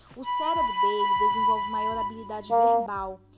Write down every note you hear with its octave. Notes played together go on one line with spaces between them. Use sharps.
B5
A#3